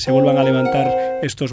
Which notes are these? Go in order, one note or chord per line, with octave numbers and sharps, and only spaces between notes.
C4
A#4
F#5
C5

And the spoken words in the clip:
se vuelvan a levantar estos